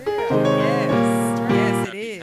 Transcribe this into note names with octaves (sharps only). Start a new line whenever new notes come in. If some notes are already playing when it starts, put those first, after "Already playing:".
G#4
A#4
C3 D#3 G#3 C5
C#5
C5
A#2 G3 A#3 C#5
A#2 G3 A#3